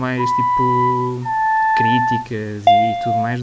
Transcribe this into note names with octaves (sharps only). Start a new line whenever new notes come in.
B5
A5
F5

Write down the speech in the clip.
mais tipo críticas e, tudo mais